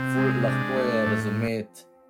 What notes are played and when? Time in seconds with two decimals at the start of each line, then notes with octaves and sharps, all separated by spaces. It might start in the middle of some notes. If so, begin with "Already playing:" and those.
Already playing: C3 C4
0.18 G#3
0.48 D4
0.77 A3
1.06 A2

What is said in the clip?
lahko je razumeti